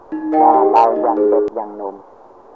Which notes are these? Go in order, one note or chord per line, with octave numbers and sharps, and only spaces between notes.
D#4
A#4 D#5 G5
G4
A#4 D#5
D#4
G#4 C5